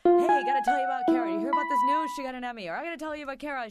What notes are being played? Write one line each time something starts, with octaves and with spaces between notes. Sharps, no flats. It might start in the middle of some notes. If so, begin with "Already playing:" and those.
F4
G#5
F#5
E4
B5